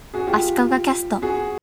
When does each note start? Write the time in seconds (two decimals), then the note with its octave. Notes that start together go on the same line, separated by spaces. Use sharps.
0.14 F#4 G#4
0.27 F4 G4
1.22 F#4 G#4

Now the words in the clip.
足利キャスト